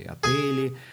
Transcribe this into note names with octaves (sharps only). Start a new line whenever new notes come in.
G#4 G#5